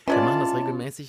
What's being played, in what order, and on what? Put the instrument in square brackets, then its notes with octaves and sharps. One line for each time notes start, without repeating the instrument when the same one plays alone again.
[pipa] E3 G#3 D5 [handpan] C#4 [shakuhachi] F4 [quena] A5